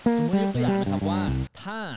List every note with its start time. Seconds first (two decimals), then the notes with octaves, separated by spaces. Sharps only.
0.06 A#3
0.33 G3
0.55 B2
0.68 G3
0.86 G2
1.01 G2
1.28 C2